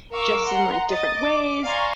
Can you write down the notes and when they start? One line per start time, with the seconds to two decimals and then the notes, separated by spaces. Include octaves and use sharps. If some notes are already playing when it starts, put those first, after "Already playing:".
0.11 A#4 F5 C#6 D6 E6
0.44 F#5 A#5 C6
0.89 D#5 D#6 A6
1.18 D6
1.63 D5 F5 G#5 A#5 C6 C#6